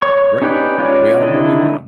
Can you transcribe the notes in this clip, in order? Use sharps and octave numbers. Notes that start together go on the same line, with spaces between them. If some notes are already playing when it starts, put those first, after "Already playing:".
C#5 C#6
C#4 D#4 G4 B4 D5
G#3 C#4 F4 C#5 D5
D3 D#3 D4 E4 D#5